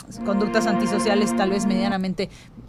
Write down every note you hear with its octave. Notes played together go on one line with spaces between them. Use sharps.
A#3 F4 C5
C#3 G3 A#3 F4